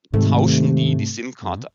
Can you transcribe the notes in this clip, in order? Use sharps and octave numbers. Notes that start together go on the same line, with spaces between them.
G#2 C3 D#3 A3